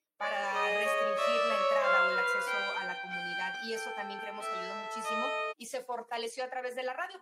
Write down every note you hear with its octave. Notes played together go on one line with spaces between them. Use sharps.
C#5 D5
G#4 D#5
C#5
D5 E5
C#5
C5 F5
B4
G5
G5
A4 G5
A4 E5
D#5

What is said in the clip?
para restringir la entrada o el acceso a la comunidad. Y eso también creemos que ayudó muchísimo y se fortaleció a través de la radio